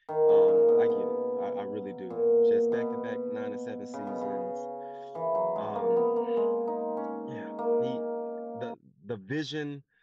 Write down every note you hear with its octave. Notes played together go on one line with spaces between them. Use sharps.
D#3
C#3
A#2
B2
B2
A#2
B2
C#3
B2
C#3
E3
F#3
G#3
A#3
B3
A#3
G#3
D#4
C#4
A#3